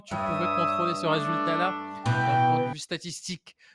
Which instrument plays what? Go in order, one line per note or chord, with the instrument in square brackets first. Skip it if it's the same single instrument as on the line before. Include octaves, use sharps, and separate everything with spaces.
[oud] G2 [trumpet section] C#5 E5 D#6
[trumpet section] A3 D4
[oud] B2 E3 [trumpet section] G5